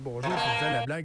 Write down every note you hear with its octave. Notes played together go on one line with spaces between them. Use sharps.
C3
B2
A#3